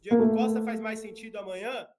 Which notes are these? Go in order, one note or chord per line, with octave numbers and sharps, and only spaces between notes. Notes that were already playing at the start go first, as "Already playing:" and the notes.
A#3
A3